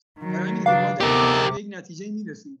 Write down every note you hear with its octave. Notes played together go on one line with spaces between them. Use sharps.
D#3 F#3
G2 C#3 D4 F5
C3 D#3 B3 G4 A4 A#4 D6